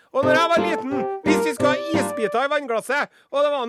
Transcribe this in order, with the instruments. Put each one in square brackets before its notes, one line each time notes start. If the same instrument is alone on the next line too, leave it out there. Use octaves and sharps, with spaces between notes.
[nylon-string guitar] C3 [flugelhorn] A4
[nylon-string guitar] G3 A#3 D4 F4 [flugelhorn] A4
[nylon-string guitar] C3 [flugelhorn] G4
[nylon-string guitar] G3 A#3 D4 F4 [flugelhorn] A#4
[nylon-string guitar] C3 [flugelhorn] D5
[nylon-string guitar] G3 A#3 D4 F4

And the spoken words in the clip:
Og når jeg var liten, hvis vi skulle ha isbiter i vannglasset, og det var